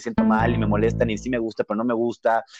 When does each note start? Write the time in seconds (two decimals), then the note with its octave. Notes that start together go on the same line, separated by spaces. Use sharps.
0.18 A3
0.40 A1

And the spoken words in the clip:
siento mal y me molestan y sí me gusta, pero no me gusta,